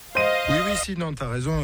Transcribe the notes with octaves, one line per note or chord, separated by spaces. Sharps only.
C5 D#5 F5 D#7